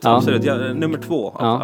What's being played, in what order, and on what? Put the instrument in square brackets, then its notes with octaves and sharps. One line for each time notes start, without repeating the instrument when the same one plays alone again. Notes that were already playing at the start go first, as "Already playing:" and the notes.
[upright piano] A2 F#3 B3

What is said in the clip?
Ja. absolut. Ja, nummer två.